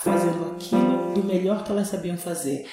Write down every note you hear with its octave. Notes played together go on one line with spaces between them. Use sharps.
F3 G3
F3 G3